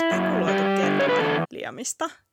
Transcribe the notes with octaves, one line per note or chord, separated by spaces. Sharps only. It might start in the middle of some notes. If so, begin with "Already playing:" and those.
Already playing: E4
F#2
G3 G4
D3
C#5
B4
E2 A4